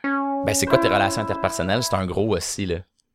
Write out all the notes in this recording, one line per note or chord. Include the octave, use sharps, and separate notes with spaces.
C#4
E4 C5